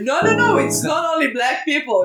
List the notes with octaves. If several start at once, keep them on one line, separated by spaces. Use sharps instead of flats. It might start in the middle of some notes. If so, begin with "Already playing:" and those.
A2 E3 G#3 D4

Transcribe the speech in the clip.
No, no, no. It's not only black people.